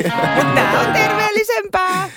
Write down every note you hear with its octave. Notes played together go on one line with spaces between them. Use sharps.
C#3 A#3 A#4
G#3 G#4
F3
F#3 F#4
D#2 G#3 G#4
A#3 A#4
D#3
G#3
C4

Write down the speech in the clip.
Mutta tämä on terveellisempää.